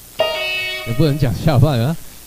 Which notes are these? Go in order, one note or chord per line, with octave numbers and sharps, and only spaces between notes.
A#4 D#5
F#4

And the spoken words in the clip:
也不能讲下饭啊，